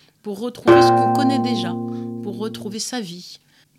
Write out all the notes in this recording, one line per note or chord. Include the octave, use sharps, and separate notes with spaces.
A#2 C4